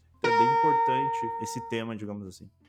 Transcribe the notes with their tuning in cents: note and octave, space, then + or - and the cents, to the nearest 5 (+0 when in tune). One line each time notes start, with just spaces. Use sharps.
A#4 -20